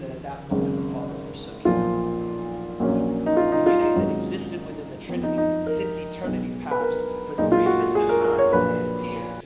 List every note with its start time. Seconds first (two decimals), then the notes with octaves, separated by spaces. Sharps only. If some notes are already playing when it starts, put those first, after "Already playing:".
Already playing: D#2 C#3 F3
0.51 G#1 F#2 C#3
1.65 B1 A#2 F3 F4
2.80 A#1 A#2 F#3 A#3 C#4
3.26 D#4
3.37 F4
3.52 D#4
3.66 F4
3.81 D#4
3.94 G#1 G#2 F#3 C#4
5.09 F2 F3 B3
5.23 D#4
5.38 D#4
5.67 A#4
6.23 B1 B2 G#3 B3
6.71 B4
6.80 A#4
7.38 B1 A#2 G#3 D#4
7.52 F4
7.66 F#4
7.95 G#4
8.09 A#4
8.24 A#4
8.38 C#5
8.53 A#1 A#2 F#3 B4